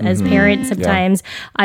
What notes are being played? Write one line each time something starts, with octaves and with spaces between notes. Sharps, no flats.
C4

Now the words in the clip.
As mm-hmm, parents, sometimes yeah.